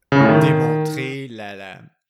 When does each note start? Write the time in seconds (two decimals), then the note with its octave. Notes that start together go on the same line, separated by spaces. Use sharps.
0.12 C#3
0.20 A2
0.29 D#3